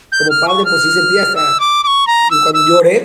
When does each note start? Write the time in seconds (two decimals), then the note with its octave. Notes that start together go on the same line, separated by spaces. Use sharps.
0.12 G6
0.30 F6
0.48 C#6
0.65 F6
1.36 E6
1.60 D6
1.84 D6
1.87 C#6
2.07 A#5
2.31 E6
2.54 E6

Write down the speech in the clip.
Como padre, pues sí sentí hasta, cuando lloré